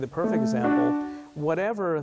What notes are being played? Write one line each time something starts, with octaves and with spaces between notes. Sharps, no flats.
A3
D4 F#4